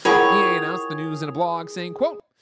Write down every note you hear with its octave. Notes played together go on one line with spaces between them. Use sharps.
E4 F4 G#4 A#4 C#5 F#5 G5 B5